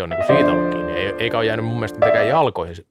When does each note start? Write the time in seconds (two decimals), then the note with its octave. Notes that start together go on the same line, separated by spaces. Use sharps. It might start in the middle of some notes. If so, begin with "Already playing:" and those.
0.11 E5
0.20 D#5
0.29 D2 D3 F3 C5 D5
2.02 D5 E5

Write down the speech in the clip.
ole niin kuin siitä ollut kiinni, eikä ole jäänyt mun mielestä mitenkään jalkoihin